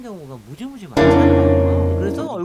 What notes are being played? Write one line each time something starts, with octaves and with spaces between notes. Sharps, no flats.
F2 G#2 C#3 A#3 C#4 D4 E4 C#5